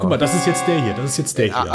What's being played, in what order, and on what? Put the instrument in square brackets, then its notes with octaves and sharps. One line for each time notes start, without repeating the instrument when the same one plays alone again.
[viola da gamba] C3 G4 C#5 [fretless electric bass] C#4 [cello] C5 [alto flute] F#5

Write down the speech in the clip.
guck mal, das ist jetzt der hier, das ist jetzt der Ja, hier.